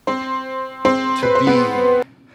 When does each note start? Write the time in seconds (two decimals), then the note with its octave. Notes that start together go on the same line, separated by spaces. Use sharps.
0.07 C4 C5
0.85 C4 C5
1.23 B4
1.35 C5
1.47 B3 B4